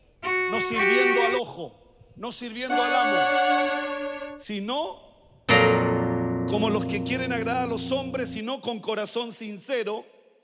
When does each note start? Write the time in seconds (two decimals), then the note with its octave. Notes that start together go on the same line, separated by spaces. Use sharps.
0.23 F#4
0.75 F#4 G4
2.71 D4 C#5 F#5
5.49 F2 A#2 F#3 D5 F5 A#5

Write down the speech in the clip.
no sirviendo al ojo, no sirviendo al amo, sino como los que quieren agradar a los hombres, sino con corazón sincero,